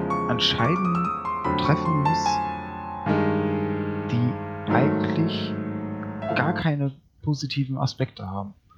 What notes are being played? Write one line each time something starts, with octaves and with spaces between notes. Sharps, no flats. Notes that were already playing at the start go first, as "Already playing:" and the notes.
Already playing: E2 C#3 F3 G#3
C#6
C#6
D6
D6
D#6
E6
D#6
C6
F2 D3 F#3 A3 B5
C#6
C6
A5
G#5
G2 D#3 G#3
G#2 D#3 F#3 A3
E5
G#2 F3 A3 F5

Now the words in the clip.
Entscheidungen treffen musst, die eigentlich gar keine positiven Aspekte haben.